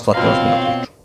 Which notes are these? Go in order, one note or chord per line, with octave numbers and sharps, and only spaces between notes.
B2 F3 C4 A#4 C#5 F5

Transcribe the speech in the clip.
shvatio ozbiljno priču.